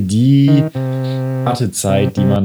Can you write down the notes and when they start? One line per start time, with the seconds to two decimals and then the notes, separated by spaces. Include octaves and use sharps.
0.48 D#3
0.75 C3
1.89 C3
2.17 C3